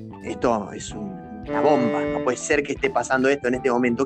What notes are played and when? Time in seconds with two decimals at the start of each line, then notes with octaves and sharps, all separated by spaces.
1.48 D3